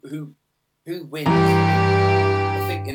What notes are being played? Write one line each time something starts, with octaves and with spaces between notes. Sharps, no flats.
G2 E3 G4 A#5